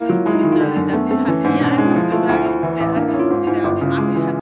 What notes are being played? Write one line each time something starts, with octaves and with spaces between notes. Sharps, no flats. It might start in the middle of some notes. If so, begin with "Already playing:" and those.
Already playing: A#3 E4
F#3 F4
G#3 E4
D#4
D#3 E4
F4
D3 D4
F#2
A3 B3
A3 C4
E3 C#4
G#2 D4
B2 D4
C#4
G#3 D#4
F4
F3 E4
A3 F4
D2 E4
D2
E3 E4
A1
A#3 D4
E4
C#4
F4
G#2 F4
G#2 E4
G1
C#3
G#3
E3